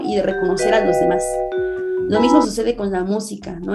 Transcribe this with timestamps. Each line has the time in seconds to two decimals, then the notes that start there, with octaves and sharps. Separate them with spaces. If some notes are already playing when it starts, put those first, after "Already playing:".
0.04 F#5
0.31 G4
0.58 F#4 B4 D#5 F5 G5
1.52 F#4
2.14 E4 B4 G#5 A#5 B5 E6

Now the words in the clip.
y de reconocer a los demás. Lo mismo sucede con la música, ¿no?